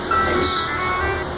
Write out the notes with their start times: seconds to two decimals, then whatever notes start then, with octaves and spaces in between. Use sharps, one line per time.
0.11 G4 E6
0.34 F#4
0.56 E4
0.67 D4
0.78 F#4
0.90 F#4
1.00 G4